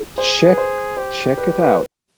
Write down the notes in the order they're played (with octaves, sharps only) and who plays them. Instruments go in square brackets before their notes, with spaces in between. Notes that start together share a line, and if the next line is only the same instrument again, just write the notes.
[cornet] G#4 [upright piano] C5
[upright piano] B4
C5
[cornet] G4 [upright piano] C5
[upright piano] B4
B4
B4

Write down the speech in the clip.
check check it out